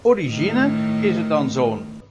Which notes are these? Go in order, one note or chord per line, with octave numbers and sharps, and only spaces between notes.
A2 D#3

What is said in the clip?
origine is het dan zo'n